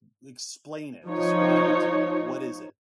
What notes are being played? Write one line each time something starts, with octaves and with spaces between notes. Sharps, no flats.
F3 D#4 C#5